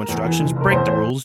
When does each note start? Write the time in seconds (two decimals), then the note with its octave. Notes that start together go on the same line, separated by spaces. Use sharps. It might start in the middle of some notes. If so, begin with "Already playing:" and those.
Already playing: A#4
0.09 E2
0.25 E3
0.40 F1
0.56 F1 A#4
0.71 E2 C5
0.88 E3 C5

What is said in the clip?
instructions, break the rules,